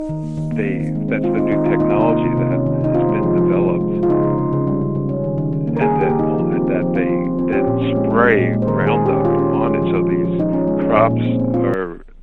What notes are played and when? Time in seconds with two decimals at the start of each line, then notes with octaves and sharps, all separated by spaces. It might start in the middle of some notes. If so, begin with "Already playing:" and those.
Already playing: D#4
0.09 D#3
0.23 A#3
0.37 D#3
0.52 A#3
0.66 C4
0.80 D#3
0.95 G#3
1.08 C4
1.23 G#3 F4
1.37 C4 D#4
1.52 D#3 D#4
1.66 D#3 F4
1.80 A#3 D#4
1.90 F4
1.95 C3
2.01 D#4
2.09 A#3
2.24 C3
2.37 C3
2.52 C#4
2.66 D#3
2.81 C3 D#4
2.94 C4 F4
3.09 G#3
3.23 F3
3.38 F3
3.53 F3
3.67 F3
3.81 G#3
3.95 G#3
4.03 F4
4.10 C#3 D#4
4.23 C#3
4.38 C#3
4.53 C#3
4.67 G3
4.81 C#3
4.95 C#3
5.09 C#4
5.24 D#3
5.38 D#3
5.53 D#3
5.67 A#3
5.77 A#4
5.81 A#3 G#4
5.96 D#3
6.01 G4
6.10 A#3
6.19 D#4
6.25 D#3
6.38 F3
6.52 C4
6.67 C4
6.82 F3
6.95 C4 F4
7.09 F3
7.25 C4
7.39 C4
7.53 C#4 G4
7.67 A#2
7.82 C#4
7.96 G#3
8.10 G#3
8.25 G#3
8.39 A#2
8.53 G#3
8.62 C5
8.68 D#3 A#4
8.81 D#3
8.87 G#4
8.96 G#3
9.06 C#4 G4
9.25 D#3 F4
9.39 C#4
9.54 C#4
9.68 G#3
9.82 F3
9.96 F3
10.11 C#4
10.25 F3
10.39 F3 D#4
10.53 C#4
10.67 G#3
10.81 C#4
10.97 A#2
11.10 A#2
11.25 C4
11.40 C4
11.54 C4 F4